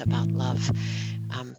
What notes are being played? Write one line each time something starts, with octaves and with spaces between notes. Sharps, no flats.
A2 E3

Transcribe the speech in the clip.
about love, um,